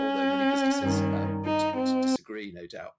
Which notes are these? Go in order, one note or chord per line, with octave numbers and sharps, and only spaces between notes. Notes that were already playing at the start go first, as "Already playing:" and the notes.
Already playing: C#4
G2 D#3
D#4
C4